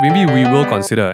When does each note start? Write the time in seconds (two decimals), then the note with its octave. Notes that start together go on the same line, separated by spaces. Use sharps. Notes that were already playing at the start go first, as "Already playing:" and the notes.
Already playing: G5
0.09 D3
0.28 D3
0.45 B3
0.63 G3